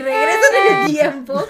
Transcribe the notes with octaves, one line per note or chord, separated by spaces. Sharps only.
A4
G4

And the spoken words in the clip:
regresan en el tiempo